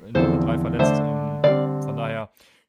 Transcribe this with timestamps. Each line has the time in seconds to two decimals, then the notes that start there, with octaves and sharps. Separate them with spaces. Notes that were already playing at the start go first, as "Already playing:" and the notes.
0.15 E2 D3 F3 C4 E4 A4 C5
0.79 D3 A3 D4 C5 E5
1.44 D3 G3 C4 D5 F5